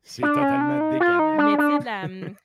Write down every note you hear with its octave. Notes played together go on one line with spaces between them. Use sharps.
D4
C#4
D4
D#4
F4
D#4
D4
D4